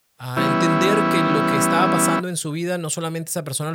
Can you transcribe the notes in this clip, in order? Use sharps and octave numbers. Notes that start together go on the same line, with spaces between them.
E3 G3 B3 C#4 E4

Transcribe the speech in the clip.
a, entender que lo que estaba pasando en su vida, no solamente esa persona lo